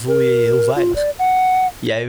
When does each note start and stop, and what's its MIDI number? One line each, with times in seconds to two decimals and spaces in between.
0.08 0.71 70
0.76 0.95 65
0.96 1.11 74
1.19 1.67 78